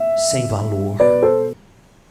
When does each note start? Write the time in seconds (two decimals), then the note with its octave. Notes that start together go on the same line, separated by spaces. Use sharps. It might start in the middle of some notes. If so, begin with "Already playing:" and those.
Already playing: E5
1.00 B2 B4 D5
1.22 A4 C5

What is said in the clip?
sem valor.